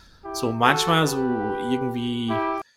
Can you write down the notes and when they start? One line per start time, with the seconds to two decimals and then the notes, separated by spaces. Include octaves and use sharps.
0.23 E4 G4
0.64 F#4 A4
1.06 G4 B4
2.29 E4 G4